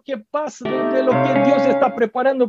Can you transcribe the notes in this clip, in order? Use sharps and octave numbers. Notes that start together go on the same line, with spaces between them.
A3 D#4 G4
C3 C#5 F5
C#4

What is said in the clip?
que pasa, de, lo que Dios está preparando